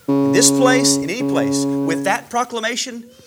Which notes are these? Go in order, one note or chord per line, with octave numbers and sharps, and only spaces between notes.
C#3
C#3